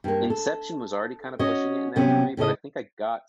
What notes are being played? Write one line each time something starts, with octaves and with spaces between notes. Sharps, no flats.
G2 A#3
A4
C#4 F#4 C#5 D#5
C3 F#3 G3 B3 C#4
A2 C#3 A4 D#5